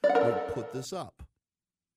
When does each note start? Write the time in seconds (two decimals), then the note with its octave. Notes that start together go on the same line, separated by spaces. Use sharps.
0.04 D5
0.09 F#5
0.15 A#4
0.21 A4